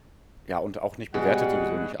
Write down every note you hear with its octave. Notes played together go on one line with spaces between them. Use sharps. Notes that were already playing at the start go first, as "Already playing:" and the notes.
B2 G3 G#3 F#5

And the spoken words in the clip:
ja, und auch nicht bewertet sowieso nicht.